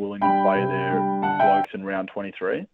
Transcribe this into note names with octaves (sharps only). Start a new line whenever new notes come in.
G3 D4 G5 B5
C3
G3 D4
D3 F#5 A5
E5 G5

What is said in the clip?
willing to play their blokes in round 23.